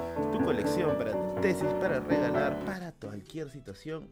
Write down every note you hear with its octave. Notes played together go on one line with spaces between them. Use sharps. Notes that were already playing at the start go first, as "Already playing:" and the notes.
Already playing: E2 E5
D3 A3 D4
E2
D3 A3 D4
F#2 D5
F#3 D4
F#2
F#3 D4
D2
D3 F#3 D4
D2 E5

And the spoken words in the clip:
tu colección, para tu tesis, para regalar, para cualquier situación.